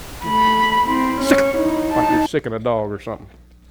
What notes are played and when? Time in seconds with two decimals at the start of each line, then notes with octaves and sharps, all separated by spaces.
0.25 A3 B5
0.87 C4 E4
1.22 C#4 C#5
1.57 D#4 E4
1.92 D#4 A5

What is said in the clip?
Get him. Sick him. Like you're sicking a dog or something.